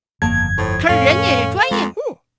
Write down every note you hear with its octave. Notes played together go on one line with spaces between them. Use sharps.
G1 F2 D#3 A#3 A5 G#6
A2 F3
F2 A2 C#4 A4 F5
F2 G#3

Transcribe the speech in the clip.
可是人家这专业户